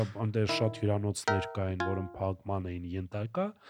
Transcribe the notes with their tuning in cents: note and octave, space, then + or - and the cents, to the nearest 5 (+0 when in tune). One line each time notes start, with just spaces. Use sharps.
D#3 -10 E4 +0
A#4 -5 E5 -15 G5 -30
F4 +0 G#5 +0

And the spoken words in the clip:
անդեր շատ հյուրանոցներ կային, որոնք փակման էին ենթակա,